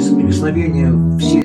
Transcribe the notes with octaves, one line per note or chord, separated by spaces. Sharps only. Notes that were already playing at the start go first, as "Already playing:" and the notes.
Already playing: D3 G3 A#3 C#4
F#2 F#3
E2 E3
D3 A#3 E4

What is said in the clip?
соприкосновения все